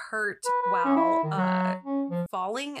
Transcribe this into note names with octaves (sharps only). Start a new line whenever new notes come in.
B4
B4
C#4
E4
D#3
F#3
C#4
F3